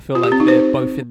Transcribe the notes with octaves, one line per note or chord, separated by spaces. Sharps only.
F4
G4
C4
D#4
C5